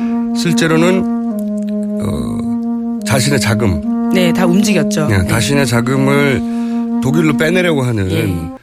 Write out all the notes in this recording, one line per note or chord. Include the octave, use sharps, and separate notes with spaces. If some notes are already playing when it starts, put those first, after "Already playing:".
Already playing: A#3
A#3
C4
A#3
G#3
A#3
G#3
A#3
G#3
A#3
A#3
G#3
A#3
C4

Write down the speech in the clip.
실제로는 어 자신의 자금 네, 다 움직였죠. 예, 네. 자신의 자금을 독일로 빼내려고 하는 예.